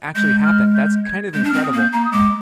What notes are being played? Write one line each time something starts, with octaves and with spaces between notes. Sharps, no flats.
G#3 G6
F6
G6
G#6
G#3 G6
D4
C4 F6
D#6
A#3 G6
A#3 A#5
D#6
G#3 D6